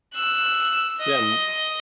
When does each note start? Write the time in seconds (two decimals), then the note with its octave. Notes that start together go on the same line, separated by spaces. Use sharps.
0.14 E6 F#6
1.01 D#5